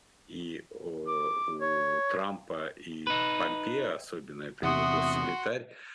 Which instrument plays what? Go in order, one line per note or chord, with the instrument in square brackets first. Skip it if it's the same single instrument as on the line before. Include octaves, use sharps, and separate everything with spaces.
[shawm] D6
C#5
[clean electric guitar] D#4 B4
[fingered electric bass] E2 C3 [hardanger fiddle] F#4 C6 [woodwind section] E5 D#6 [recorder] F#5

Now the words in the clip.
И у Трампа и Помпео, особенно это его госсекретарь,